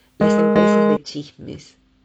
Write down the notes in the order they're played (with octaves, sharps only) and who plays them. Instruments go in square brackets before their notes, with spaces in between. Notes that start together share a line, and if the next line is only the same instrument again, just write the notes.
[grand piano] G#3 [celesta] A#4
[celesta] A#4
[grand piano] G#3 [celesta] A#4
[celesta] A#4